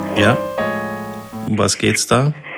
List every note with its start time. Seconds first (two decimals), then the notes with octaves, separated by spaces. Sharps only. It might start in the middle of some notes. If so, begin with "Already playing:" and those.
Already playing: G2 E3 G3 C4 D#4
0.17 C#5
0.21 C5 D5
0.58 A2 F3 G#3 C#5 D#5
1.33 A2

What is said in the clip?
Ja? Um was geht's da?